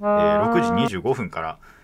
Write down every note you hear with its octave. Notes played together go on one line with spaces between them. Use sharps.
G#3
A#3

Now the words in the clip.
えー、6時25分から